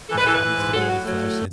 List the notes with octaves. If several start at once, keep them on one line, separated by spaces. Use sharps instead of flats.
E3 A4
B4
E3 A4
B4
E3
G#2
F#3 A4
G#4
A2 F#4
F#3 A3
A2